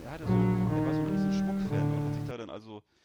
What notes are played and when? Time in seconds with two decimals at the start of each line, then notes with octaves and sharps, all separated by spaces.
0.23 A#1 F#3
0.69 D#3
1.05 G3
1.66 A2 D3